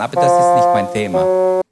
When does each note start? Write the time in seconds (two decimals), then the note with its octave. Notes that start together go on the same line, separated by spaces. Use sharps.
0.16 F3
1.14 F#3